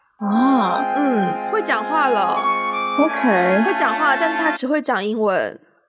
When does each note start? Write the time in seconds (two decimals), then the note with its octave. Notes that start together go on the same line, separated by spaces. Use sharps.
0.22 G#3 C4 F4 G5
1.63 G#5
2.34 C#6
2.70 D6
3.05 A3 C#4 F4 G#5
3.76 A5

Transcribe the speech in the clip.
啊，嗯，会讲话了。OK，会讲话，但是他只会讲英文。